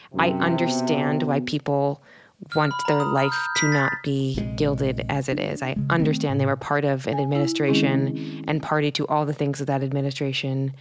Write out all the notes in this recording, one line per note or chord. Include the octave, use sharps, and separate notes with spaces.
F#2 C3
B2
F6
B5
A#5
D#6
F6
G6
B6
A6
A#1 C3 F3 G#3
D4
C#3 G#3
D#3 F3 A3 C4
A2 C3
G#5
E4
D#3 G#3 C4 C#4 E4 G#4